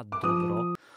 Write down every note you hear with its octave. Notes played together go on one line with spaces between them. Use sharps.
D6
F3 D#6